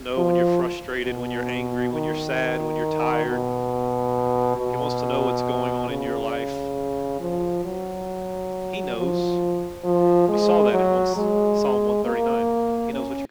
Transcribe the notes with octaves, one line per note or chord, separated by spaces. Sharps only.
F3
B2
D#3
B2
B2
C#3
F3
F#3
F3
F3
G#3
F#3
G#3
A#3
C#4